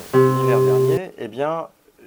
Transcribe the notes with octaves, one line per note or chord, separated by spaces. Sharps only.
C3